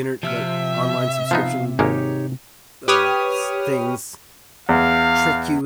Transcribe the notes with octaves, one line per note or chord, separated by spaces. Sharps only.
C3 F3 E5 F6
F3 B3 D#4 F5
G#1 G#3 A#3 D#4 G4 C#5
G4 B4 C#5 D#6 F6
E2 F5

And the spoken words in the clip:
like online subscription uh things trick you